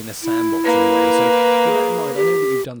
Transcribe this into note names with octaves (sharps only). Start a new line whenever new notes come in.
E4
A#3 B4
G#4
G4